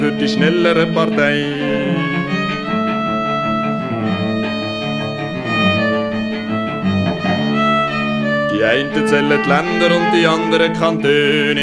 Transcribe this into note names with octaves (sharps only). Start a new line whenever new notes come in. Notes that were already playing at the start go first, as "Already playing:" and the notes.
Already playing: D#5
C5
C#5
D#5
E5
D#5
D#5
D5
D#5
E5
D#5
D#5
E5
D#5
D5
D5
A4
G4
G4
G#4
A4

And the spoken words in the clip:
für die schnellere Partei. Die einen zählen die Länder und die anderen Kantone.